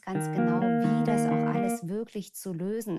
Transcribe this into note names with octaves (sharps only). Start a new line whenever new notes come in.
D#3
A#3
A#3
D#3
A#3
D#3
A#3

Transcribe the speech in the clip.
ganz genau, wie das auch alles wirklich zu lösen